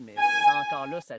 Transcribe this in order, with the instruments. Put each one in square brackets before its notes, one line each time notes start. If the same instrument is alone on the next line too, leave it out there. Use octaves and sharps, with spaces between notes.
[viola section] G#5